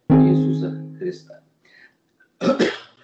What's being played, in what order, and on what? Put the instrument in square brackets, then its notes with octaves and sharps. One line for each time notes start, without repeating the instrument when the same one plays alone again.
[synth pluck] D#3 C4 G#4